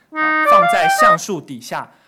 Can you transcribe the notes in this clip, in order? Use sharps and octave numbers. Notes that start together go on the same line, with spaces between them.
D#4
D5
F5
G5
D#5